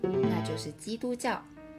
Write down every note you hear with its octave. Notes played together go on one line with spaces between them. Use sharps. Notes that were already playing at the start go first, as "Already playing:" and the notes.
F#3
C3
A2